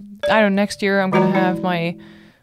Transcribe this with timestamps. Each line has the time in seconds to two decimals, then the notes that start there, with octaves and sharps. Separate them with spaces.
0.23 D5
1.12 E3 G#3 F4 F#4 D5 A#5
1.35 E4 D5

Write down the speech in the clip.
I don't. know, Next year, I'm gonna have my.